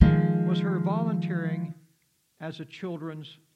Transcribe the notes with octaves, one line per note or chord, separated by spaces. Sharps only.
D#3 F3 G#3